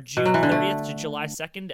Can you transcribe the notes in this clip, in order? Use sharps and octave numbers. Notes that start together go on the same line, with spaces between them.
B2
F#3
E3
D3
A3